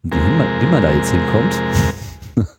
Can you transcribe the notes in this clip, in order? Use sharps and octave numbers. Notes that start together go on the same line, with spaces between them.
F2 C3 G#3 A#4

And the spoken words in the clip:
Und wie, hin, wie man da jetzt hinkommt,